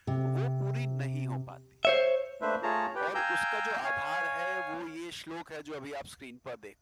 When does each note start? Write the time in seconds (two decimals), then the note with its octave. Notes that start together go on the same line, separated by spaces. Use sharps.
0.07 C3
1.85 C5 C#5 E5
2.42 A3 A#3 D4 B4 C5 E5
2.63 A3 F4 G#4 C#5 A5 A#5
2.95 G4 B4 G5
3.15 F5 G5 G#5 A#5 E6 G6
3.84 C#5 F5 G#5